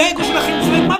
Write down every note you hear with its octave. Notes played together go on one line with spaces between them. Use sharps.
C#2 G#4
E2 C#3 F3